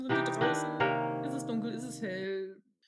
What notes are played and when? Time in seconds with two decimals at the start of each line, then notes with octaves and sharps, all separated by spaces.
0.09 C3 E3 D#4 G4
0.41 D#3 D4 E4 B4
0.80 C3 A#3 A#4 C#5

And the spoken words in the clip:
Sind die draußen? Ist es dunkel? Ist es hell?